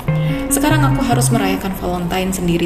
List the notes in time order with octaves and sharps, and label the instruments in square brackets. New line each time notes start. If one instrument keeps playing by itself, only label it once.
[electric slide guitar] D#3 C5
C#4
C#4
C3
C#4
C3
C#4